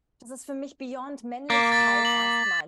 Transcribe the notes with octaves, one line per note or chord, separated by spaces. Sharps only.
A#3 D6 A6 B6
A6 B6
F#7